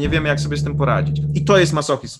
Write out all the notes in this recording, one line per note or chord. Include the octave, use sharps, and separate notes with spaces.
D2 E3